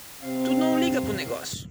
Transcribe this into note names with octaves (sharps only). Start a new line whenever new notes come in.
C3 C4 F5